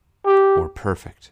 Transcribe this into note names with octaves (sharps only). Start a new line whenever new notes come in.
G4